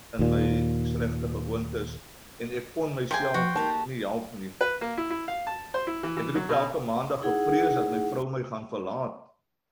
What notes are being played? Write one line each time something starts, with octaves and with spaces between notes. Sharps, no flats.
D#2 A#2
C3 G#4 F5 G5 G#5 C6
F3 F#4
A#3 D#4 G4 A5
B4
A#3
E4
E4
F5
A5
C5
E4
E3
E3
F#3
B2
D#4 E4 G#4 F#5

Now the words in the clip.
in my slegte gewoontes en ek kon myself nie help nie. Ek het ook elke maandag gevrees dat my vrou my gaan verlaat